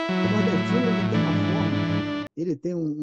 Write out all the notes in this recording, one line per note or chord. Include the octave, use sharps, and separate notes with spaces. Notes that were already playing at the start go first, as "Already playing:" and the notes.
Already playing: E4
F#3
A2
F#3
A2
F#3
F#3
A2
E3 D4
G#2
E3
G#2
E3
G#2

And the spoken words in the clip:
O nordestino, ele tem uma forma, ele tem um...